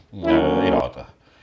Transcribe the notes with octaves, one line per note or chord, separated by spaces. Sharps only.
D3 F#3 A#3 C#4 E4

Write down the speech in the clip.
elada.